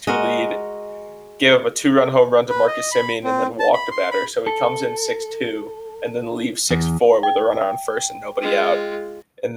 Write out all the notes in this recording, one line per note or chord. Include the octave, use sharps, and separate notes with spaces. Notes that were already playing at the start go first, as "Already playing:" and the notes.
G#3 F#4 A#4 D#5
B4
D#5
B5
C4
A5
B5
C6
B5
A4
E2
G5
G#3 F4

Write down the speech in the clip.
2 lead, gave up a two run home run to Marcus Semien, and then walked a batter. So he comes in 6 2 and then leaves 6 4 with a runner on first and nobody out. And